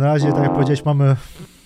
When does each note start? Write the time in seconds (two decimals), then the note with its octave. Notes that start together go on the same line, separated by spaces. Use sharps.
0.21 F2 D#3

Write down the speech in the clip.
Na razie, tak jak powiedziałeś, mamy